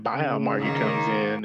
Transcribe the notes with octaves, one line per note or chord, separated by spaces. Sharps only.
C#3
D#3 A#3